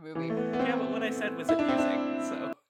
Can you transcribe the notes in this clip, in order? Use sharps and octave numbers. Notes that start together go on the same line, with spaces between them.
E3
A3
B3
B3
C4
E4
D4
C4
D4